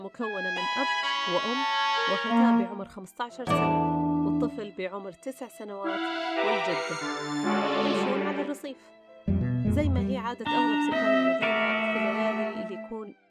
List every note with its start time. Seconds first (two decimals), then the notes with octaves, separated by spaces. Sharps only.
0.23 G#5
0.56 B5
1.03 C#4
1.55 A5
1.95 A#4
2.30 A#3
3.47 E2 D4
5.84 E4 F5 F#5
6.36 G4 B4 E5 A#5 D6
6.68 F6 C7 C#7
7.01 D3 A6
7.43 G#3 C#4 F4 F#4 A4 D5
7.94 G3
9.28 F2 G3
9.41 B2
9.65 F2 A#2 G#3
9.84 F2
9.98 G3
10.47 D4 A#5
10.92 C4 D#5 E5
11.42 A3 F#4 A#4 D5 E5